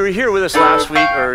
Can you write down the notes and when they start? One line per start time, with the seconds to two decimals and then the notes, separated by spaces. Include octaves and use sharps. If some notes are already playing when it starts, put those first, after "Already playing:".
0.54 D4 D#4 A4 B4
0.95 F5 G5 C#6 F6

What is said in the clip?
were here with us last week or